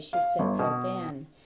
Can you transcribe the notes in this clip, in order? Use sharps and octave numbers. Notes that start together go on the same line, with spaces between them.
F5
G1
B2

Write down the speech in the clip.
She said so then.